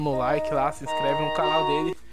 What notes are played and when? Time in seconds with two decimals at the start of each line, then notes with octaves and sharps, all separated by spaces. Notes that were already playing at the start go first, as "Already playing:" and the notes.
0.12 D#4
0.86 D#3 A#5
1.40 F#4 A#5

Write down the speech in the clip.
no like lá, se inscreve no canal dele.